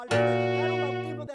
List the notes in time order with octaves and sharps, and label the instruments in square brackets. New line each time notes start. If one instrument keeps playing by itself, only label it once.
[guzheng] A#2 [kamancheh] F#4